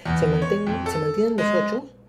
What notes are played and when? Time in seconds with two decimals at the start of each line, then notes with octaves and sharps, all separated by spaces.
0.06 E2
0.42 C#5
0.67 F2
0.86 A4
1.38 G#3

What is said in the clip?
se, manten, se mantienen los 8,